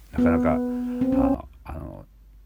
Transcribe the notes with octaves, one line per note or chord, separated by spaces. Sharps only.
B3
C4
C#4